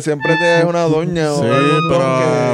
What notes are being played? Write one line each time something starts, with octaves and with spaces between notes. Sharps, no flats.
D#3 A5
D#3
D3
D#3
D#3
E3
D#3 D#6
E3
D#3
E3
D#3
E3
D#3
E3
D#3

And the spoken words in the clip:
siempre te es una doña o Sí, algún pero- don que,